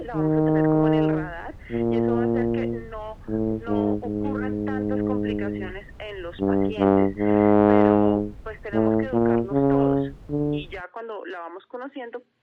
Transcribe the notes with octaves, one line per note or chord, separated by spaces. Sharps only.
D#3
A#2
A2
G#2
G#2
G2
G2
G#2
A2
A#2
C#3
D3